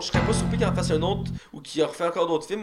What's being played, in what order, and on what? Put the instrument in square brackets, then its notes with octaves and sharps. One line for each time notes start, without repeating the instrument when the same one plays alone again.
[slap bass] F1 A#1 F2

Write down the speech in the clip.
Je serais pas surpris qu'il en fasse un autre ou qu'il refait encore d'autres films,